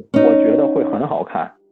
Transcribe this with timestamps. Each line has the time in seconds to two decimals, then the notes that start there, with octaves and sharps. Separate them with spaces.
0.14 C#4 D#4